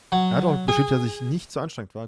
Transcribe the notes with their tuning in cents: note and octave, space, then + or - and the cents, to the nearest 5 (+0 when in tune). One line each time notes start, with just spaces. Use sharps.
F#3 -5 F#5 +0
G#4 -10 G#5 -35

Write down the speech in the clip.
er hat auch bestätigt, dass ich nicht so anstrengend war.